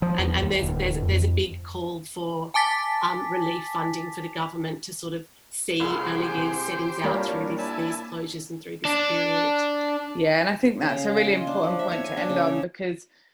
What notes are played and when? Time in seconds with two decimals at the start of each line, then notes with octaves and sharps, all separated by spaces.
0.02 F3
0.19 E2
0.42 D#2
0.62 D1
1.02 F2
2.54 G#5 A5 D6 A6 B6
5.80 C2 E4 F4 G#4 A#5 C6
6.03 G4 C5
6.22 C3 G#5
7.04 A#2 G3 D4 A#4 C#5
7.59 E4 G#5 A5
8.85 D4
10.82 C#3
10.97 F5
11.17 D#5
11.32 F4
11.47 D4
11.63 F3
11.79 E5
11.92 C#5
12.04 G#5
12.17 D4
12.29 C#3
12.47 C#5